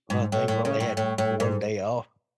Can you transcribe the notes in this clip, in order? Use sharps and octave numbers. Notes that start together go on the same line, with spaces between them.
G#2
A2
A2
C#3
A2
A2
A2
G#2